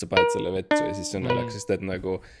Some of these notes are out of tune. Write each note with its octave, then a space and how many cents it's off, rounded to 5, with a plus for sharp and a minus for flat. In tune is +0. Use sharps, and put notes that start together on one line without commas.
A#4 +30
D4 +30
B4 -25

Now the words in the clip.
sa paned selle vetsu ja siis see on naljakas, sest et nagu